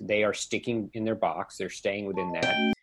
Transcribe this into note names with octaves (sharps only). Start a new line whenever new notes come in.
A5 C#6
D#5
G5
A3 C#4 F#4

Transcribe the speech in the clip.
They are sticking in their box, they're staying within that.